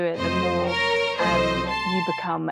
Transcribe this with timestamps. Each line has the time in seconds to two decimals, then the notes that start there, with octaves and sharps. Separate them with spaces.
0.16 F2 C3 F#3 A3 C5 D#5
0.67 A#4 C#5
1.19 C2 C3 F#3 A3 C5 D#5
1.69 A5 C6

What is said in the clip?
it the more um, you become